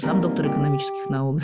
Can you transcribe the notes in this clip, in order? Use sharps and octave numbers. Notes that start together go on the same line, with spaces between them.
C3 G3 A#3 D#4 A#4
G4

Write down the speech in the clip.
сам доктор экономических наук,